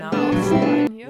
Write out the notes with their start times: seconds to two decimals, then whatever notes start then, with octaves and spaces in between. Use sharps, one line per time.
0.12 B3 D4
0.32 B2 F#3
0.42 G3
0.51 C4 E4
0.62 B3 D4